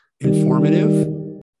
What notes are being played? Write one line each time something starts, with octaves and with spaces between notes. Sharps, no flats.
D#3 G3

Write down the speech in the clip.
informative